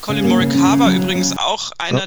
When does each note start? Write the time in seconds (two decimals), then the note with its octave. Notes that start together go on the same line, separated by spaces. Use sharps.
0.09 C#3
0.24 A#3
0.40 C#3
0.54 C#4
0.69 C#3
0.85 F#3
1.01 C#3
1.15 C#4